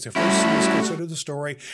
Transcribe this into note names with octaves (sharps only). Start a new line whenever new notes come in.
G3 A3 C#4 E4 F#4